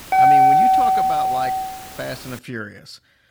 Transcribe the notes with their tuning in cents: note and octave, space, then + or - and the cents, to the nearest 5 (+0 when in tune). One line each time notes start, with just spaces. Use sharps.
F#5 +45